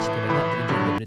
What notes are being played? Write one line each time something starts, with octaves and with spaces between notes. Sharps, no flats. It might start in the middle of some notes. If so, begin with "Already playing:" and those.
Already playing: A2 E3 A5
A2 E3 B5
G2 D3 F#3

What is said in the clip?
cerita banyak terkejun daripada